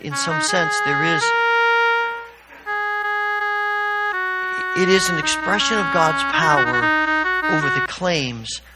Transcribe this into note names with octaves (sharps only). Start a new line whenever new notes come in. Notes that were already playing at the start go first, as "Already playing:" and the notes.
C#4
D#4
G#4
A#4
G#4
G#4
G#4
F#4
D#4
D#4
C#4
D#4
F#4
D#4
F#4
D#4
F#4
D#4
D#4
F#4
D#4
F#4